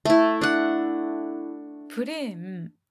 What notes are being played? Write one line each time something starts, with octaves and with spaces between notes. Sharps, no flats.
A3 E4
D4 F#5